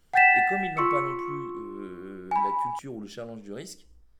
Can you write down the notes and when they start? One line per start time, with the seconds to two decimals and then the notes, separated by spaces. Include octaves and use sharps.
0.14 F#5 G5 G6 A6 B6 E7
0.77 F4 C6 C#6 E6 C#7
2.31 G#5 B5